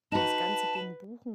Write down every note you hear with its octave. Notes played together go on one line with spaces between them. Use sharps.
D#4 F#4 B4 A5